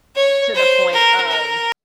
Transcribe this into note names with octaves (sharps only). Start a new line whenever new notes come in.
C#5
C5
A#4
A#4